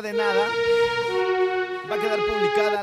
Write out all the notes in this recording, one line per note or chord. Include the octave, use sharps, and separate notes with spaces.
A#4
F#4
G#4